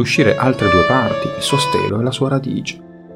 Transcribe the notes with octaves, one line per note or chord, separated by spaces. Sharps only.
C#5
D5
C#5
B4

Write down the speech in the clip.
uscire altre due parti, il suo stelo e la sua radice.